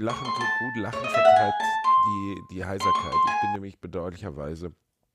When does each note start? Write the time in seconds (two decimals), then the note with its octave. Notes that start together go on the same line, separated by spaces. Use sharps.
0.09 C#6
0.25 C6
0.36 C6
0.41 A5
0.93 C#5
1.04 D#5
1.14 E5
1.25 F#5
1.36 G#5
1.60 A5
1.84 C6
2.80 C6
2.95 C#6
3.12 C6
3.27 G#5